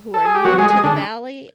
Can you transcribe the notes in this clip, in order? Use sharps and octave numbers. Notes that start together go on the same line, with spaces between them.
A4
G#4
G4
F#3 F#4
G#3 G#4
G#3 G#4
D3 D4